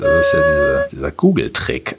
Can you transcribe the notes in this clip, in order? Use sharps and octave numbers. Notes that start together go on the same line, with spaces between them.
C#5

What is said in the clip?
Das ist ja dieser, dieser Google-Trick.